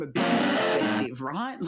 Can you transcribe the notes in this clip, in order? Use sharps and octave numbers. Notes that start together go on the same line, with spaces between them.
C3 F3 A#3 C#4 F4
G#2 G3 B3 C#4 D4
F4 A4 C5 D#5 E5
A2 B3 D#4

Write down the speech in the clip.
a business perspective, right?